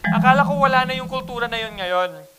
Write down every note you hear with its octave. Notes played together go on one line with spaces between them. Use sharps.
E3 F3 G3 G#3